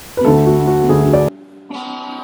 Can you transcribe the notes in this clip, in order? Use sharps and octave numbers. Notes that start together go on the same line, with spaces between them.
B4
D2 D3 A3 A4
F#4
F#4
D2 D3 A3 G#4
D5